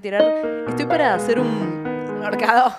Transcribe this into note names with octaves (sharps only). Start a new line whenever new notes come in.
D#4 D#5
A#3
B2
B3 F5
G#3
D#3
D#4
B3
G#3
B3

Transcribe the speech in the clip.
tirar, estoy para hacer un, Un horcado.